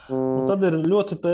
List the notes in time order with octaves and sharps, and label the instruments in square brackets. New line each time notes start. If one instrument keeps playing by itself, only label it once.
[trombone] C3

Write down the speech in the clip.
Un tad ir ļoti